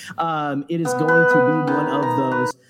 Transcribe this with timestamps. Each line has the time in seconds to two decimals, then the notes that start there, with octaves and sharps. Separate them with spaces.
0.85 B3
1.08 B4
1.30 B3
1.67 D#3
2.03 A#5
2.31 B4